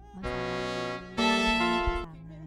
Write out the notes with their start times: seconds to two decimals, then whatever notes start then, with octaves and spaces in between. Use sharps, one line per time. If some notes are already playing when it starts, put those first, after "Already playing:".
0.24 B2 C#4
1.18 G3 A#3 A4 E5 A5
1.60 F4 A4